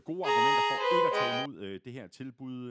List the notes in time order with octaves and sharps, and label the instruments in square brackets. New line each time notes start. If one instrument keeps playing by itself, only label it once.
[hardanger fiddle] G#4 A#5
B4 C5
G#3 G5